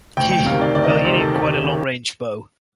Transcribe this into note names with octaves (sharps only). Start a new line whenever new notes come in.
D2 G5
G5
C3 D#3 F5
D5
D2 D5
D#5
D5
C3 D#3 C5
A4
D#2 G4
D#3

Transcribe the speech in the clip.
Well, you need quite a long range bow.